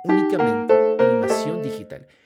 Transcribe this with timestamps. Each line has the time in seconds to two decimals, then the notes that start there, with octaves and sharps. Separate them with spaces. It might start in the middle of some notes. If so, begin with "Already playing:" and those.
Already playing: F#5
0.09 D#4 G4
0.39 A#3 A#4 F#5
0.69 A3 A4 C5
0.99 A#3 A#4 C5
1.23 G4
1.29 A3 A4 D#5